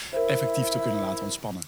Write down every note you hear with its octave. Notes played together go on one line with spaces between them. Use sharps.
E4 A#4 C5 E5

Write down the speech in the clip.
effectief te kunnen laten ontspannen.